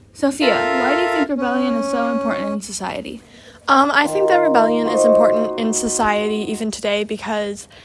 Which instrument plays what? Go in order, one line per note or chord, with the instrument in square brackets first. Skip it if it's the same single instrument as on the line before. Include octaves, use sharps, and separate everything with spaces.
[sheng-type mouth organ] F4 A4 A#4 E5 F5
C#4
[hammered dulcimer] D#3 F4
F#4 C5 D#5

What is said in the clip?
Sophia, why do you think rebellion is so important in society? Um, I think that rebellion is important in society even today because